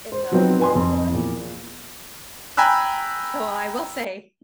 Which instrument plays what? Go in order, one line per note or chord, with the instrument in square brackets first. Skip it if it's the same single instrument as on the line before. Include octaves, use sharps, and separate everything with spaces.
[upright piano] C5
F3 F#3 B3 C4 D#4
B4 G#5 C6
F2
E2 A#2
[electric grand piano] G5 G#5 A#5 B5 E6 F#6